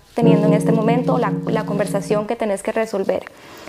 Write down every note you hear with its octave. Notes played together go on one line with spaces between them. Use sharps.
D#3 F3 C#4 A#4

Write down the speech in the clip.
teniendo en este momento, la, la conversación que tenés que resolver.